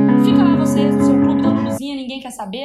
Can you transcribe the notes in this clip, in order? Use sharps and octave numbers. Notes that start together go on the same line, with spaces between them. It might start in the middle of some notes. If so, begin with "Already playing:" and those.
Already playing: C#3 G#3
B3
F#2
C#3
G#3
F#2
F#2
A2